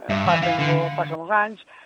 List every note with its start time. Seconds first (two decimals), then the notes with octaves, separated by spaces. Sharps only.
0.09 G2 E5
0.26 E3
0.42 E3 F5
0.59 D3